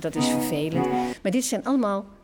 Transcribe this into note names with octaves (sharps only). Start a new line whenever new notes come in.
C#3 B3 D#4
C#3 B3 F#4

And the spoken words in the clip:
Dat is vervelend. Maar dit zijn allemaal